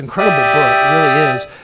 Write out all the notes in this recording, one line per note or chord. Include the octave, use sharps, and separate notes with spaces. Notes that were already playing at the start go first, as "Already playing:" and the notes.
G4 D5 E5 D#6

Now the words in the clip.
an incredible book, it really is.